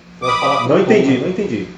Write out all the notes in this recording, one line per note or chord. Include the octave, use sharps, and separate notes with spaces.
B5 D6 D#6